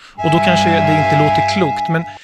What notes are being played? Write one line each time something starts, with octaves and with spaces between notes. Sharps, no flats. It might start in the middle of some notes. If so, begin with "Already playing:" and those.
G2 E5 F5 G#5